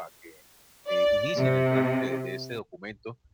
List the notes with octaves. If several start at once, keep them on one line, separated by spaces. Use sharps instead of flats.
D5
C3